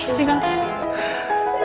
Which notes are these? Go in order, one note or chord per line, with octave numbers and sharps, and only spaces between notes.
A2
E3 B3
D3 F4
G#3 C4 F4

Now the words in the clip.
Ikke også?